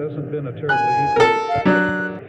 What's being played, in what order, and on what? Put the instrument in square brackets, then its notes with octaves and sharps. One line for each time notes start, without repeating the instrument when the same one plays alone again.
[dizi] G#5 [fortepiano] F#6
[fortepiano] A4 A#4
[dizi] F5
[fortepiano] F#3 D4 [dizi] F#6